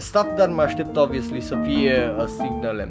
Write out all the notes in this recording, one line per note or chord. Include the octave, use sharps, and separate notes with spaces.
D#4 D#5
A#3
D#3 F5
A#3
A#3
D#4
D#2 D#5
D#2
D#3
A3
A3 G5